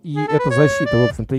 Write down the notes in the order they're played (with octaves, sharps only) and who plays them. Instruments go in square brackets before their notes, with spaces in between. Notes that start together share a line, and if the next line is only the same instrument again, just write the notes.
[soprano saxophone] G#4
A4
B4
C#5
D5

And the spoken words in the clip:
и эта защита, в общем-то,